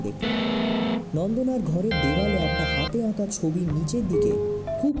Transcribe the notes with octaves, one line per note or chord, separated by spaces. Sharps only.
A3 B3
D2 D#3 C5 F5 G5 C6
G#4
E5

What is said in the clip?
দেখল। নন্দনার ঘরের দেওয়ালে একটা হাতে আঁকা ছবির নিচের দিকে খুব